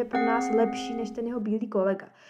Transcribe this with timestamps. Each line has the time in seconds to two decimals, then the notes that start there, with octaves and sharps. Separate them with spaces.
0.13 C4 G#4 F#5 C7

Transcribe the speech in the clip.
je pro nás lepší než ten jeho bílý kolega.